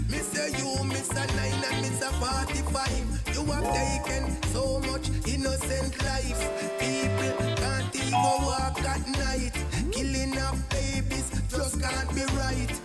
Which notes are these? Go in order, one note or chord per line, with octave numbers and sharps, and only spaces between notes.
G3 F#4 G#4
C3 A3 G4 A#5
G3 D4
D#4 D5 F5 G#5
G3 E5
F#5 G#5 B5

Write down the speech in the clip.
Mr. You, Mr. Nine and Mr. 45 You have taken so much innocent lives. People can't even walk at night. Killing of babies just can't be right.